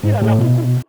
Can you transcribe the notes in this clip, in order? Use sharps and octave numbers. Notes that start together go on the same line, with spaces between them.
G#2
A2
B2